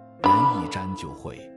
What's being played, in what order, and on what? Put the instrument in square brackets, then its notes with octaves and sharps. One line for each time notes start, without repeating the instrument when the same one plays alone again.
[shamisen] D4 B5